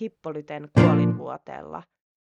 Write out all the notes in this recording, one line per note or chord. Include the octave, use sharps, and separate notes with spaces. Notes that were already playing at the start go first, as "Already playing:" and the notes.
A#2 F3 A#3 D4